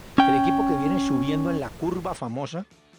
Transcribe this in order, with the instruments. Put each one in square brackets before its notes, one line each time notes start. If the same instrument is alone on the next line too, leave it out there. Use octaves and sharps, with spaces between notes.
[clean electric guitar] C#4 G5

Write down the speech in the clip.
El equipo que viene subiendo en la curva famosa